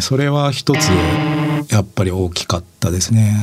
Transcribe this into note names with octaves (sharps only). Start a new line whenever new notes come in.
D3 D#3